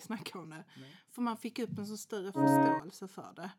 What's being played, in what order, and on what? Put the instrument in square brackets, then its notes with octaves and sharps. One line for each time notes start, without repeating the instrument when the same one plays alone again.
[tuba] C#3 [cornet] D#4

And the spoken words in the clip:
snackade om det. För man fick upp en så större förståelse för det.